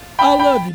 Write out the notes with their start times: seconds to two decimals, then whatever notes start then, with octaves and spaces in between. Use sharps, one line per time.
0.19 G5 B5
0.39 G5 B5